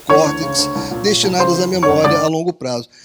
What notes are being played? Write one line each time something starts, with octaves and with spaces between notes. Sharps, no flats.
E3 C#5 C#6
D2
C#3
D2
C2
A#2
A#2
C2
C#3 C5 C6
E3
F2
C#5 C#6
F#1
D3 D5 D6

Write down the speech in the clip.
córtex destinadas à memória a longo prazo.